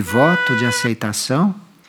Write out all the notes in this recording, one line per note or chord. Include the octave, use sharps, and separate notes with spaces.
B4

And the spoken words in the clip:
voto de aceitação,